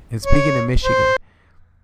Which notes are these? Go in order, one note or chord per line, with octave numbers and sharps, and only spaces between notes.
C#5
C5